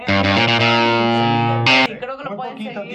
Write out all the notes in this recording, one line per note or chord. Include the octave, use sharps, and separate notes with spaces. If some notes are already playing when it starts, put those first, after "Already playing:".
G2
G2
A#2
A#2
A#2
C3